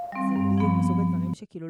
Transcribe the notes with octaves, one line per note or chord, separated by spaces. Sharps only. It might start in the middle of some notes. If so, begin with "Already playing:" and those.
Already playing: F5
G3 C4
G2
F3 B3